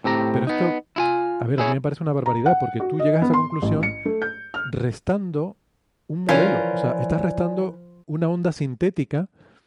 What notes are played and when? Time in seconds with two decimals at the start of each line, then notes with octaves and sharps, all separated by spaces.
0.04 A2 C4 G4 A#5
0.47 B3 D#4
0.96 E4 F4 G#5
1.58 E4 G#4 C#5
2.26 A#5
2.46 F#5
2.80 F#4
2.99 D#5
3.22 B3
3.33 C6
3.62 A1
3.83 C#7
4.05 A3
4.22 G6
4.54 F6
6.29 E3 F3 C#4 F4 A#4 D5 G#5